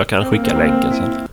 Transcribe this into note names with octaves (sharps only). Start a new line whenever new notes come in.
C4
A#3
C4
A#3
C4
E4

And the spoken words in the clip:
Jag kan skicka länken sen.